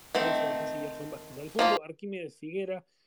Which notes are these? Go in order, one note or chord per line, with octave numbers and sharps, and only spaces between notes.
D#3 A3 C4
F3 A#3 F4